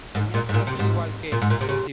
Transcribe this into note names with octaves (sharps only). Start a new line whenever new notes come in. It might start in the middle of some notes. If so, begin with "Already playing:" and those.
G#2
A#2
G#2
A#2
C3
G#2
A#2
G#2
A#2
C3
C#3